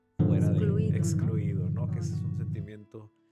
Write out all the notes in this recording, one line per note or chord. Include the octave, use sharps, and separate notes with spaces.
G2 A#2 D3 D#3 F3 F#3